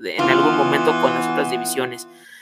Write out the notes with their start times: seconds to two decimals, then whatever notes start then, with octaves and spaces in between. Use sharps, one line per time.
0.19 E3 B3 F4